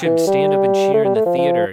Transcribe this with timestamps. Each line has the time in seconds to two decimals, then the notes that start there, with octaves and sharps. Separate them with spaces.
0.05 E3
0.27 G3
0.94 A3
1.05 G3
1.15 A3
1.26 F3
1.38 F3